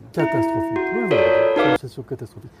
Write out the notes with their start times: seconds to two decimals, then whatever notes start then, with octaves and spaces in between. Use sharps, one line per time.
0.20 E4
0.76 F#4
1.11 F4 A4 A#4 C#5 D5
1.56 D#4 F#4 A#4 B4 F5 D6